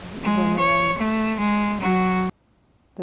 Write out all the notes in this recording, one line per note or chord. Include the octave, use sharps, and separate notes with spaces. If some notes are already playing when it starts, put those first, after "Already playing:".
G#3
C#5
A3
G#3
F#3 F#4